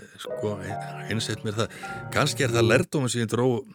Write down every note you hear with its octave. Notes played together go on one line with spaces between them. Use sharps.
D3 F#3 B4 D#5
F5 G5
G1 A#2 F#3 G5 F6
F#2 A#2 F#3 A#3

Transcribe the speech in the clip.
sko, einsett mér það. Kannski er það lerdóma sem ég dró